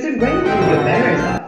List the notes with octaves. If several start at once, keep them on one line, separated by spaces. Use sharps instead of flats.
A1 D#5 F#5
D3 G#3 C4 E5 G5
G2 B2 D3 A4 A#6
D4 F4 F5 A5
B1 C5 C7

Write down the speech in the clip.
then when you put your barriers up,